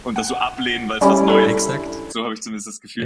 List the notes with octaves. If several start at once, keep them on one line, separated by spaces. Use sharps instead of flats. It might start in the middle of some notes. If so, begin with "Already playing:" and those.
F#5
G3 C#4 E4 G4
D4 E4 A4 B5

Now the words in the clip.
und das so ablehnen, weil es was Neues exakt. ist. So habe ich zumindest das Gefühl.